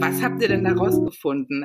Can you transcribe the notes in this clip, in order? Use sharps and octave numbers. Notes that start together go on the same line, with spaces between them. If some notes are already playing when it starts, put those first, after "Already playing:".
Already playing: C#3 F#3
A#2 F#3 E4 F#4
F4
F#4
D#4 F4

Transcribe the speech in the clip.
Was habt ihr denn da rausgefunden?